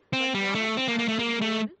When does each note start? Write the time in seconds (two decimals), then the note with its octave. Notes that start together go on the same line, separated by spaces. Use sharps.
0.13 C4
0.35 G3
0.55 A3
0.77 C4
0.88 A#3
0.99 A#3
1.08 A3
1.19 A#3
1.41 A3